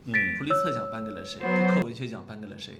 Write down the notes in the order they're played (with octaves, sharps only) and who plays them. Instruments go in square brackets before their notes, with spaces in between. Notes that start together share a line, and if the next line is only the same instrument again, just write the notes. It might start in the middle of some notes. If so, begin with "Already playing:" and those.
[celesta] A6 B6 D7
C#5 E6
[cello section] F#3 B3 C5